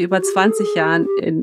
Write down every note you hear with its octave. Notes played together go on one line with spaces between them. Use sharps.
F#4
G4
G#4
A4
G#4
G4
G4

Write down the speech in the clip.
über 20 Jahren in,